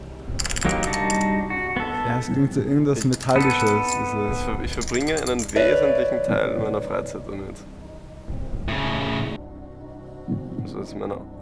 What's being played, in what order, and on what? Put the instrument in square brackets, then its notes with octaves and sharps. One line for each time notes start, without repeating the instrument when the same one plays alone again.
[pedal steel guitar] F#3 A#3 D#4 G4
G3 D4 D#4 F#4
F#4
B3 A4
B3 A4
[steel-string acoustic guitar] B4 C#5 D5 E5
[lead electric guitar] A2 C#3